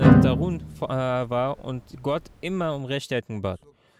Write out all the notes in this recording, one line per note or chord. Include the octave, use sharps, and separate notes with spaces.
D#2 A2 C#3 G3 B3 C4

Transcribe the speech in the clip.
Tarun äh, war und Gott immer um Rechthaltung bat.